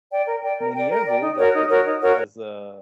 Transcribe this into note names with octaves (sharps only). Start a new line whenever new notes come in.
D5 G5
A#4
D5 G5
A#4
D5 G5
A#4
D5 G5
D#4
F#4 A#4 C#5
D#4
F#4 A#4 C#5
D#4
F#4 A#4 C#5